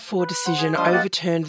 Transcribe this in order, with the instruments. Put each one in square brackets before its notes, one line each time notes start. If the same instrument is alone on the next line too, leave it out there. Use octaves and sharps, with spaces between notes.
[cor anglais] B4
[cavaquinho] C5 [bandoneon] F#5
[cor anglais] G#4
[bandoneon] F3 D4 [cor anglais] G3 [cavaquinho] C5 D#5 F5 [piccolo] C6
[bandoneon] A#3 G4 [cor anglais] F#5 [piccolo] A6